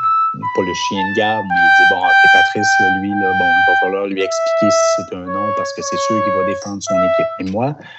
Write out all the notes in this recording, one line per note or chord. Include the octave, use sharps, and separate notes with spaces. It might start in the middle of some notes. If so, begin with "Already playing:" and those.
Already playing: E6
B5
A5
G5
G5
G5
G5
E5
C#5
C#5
E5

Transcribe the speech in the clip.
pas le chien de garde, mais il dit bon, OK, Patrice, lui, là, bon, il va falloir lui expliquer si c'est un non parce que c'est sûr qu'il va défendre son équipe. Et moi,